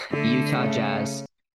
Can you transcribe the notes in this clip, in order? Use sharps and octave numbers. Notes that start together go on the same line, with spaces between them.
D3 A3
C#3 A3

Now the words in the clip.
Utah Jazz,